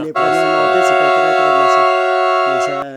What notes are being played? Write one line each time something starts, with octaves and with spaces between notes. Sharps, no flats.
F#4 C#5 E5 F5